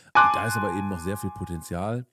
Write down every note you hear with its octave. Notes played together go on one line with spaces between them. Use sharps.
G#5 A5 C6 D6 F#6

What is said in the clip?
Da ist aber eben noch sehr viel Potenzial.